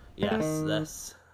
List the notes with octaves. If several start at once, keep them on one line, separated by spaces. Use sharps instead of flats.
G#3
A3
D#3